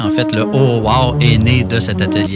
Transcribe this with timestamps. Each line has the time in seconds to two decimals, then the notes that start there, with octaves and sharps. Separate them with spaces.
0.04 D#4
0.40 G#3
0.64 C3
0.83 D2
1.13 D3
1.37 F#2
1.95 F#3
2.08 D#4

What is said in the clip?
En fait, le Wow est né de cet atelier.